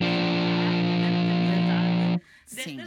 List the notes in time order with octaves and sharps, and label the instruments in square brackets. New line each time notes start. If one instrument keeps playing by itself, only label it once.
[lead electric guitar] F3 D4